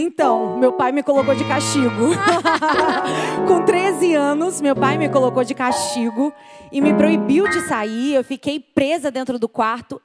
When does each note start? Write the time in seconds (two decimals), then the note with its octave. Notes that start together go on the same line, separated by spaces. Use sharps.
0.21 F#4 A4 D#5 B5
1.16 A2 A#4
2.74 F4 F#4 A#4 B4 C#5 D#5
3.07 D#3 C4 D4 D#4 A4 C#5
3.37 G#3 E4 F#4 A4 A#4
4.76 C3 G#3 A#3 F#4 A#4 C#5
5.69 D5 G#5 A#5
6.81 F3 G3 G#3 C4
7.43 D#6 G6 A#6 C7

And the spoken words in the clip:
Então, meu pai me colocou de castigo. Com 13 anos, meu pai me colocou de castigo e me proibiu de sair. Eu fiquei presa dentro do quarto.